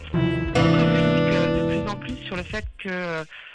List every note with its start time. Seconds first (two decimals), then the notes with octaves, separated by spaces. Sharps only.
0.14 C3 D#3 F3 E4
0.55 G#2 C3 E3 B3 D4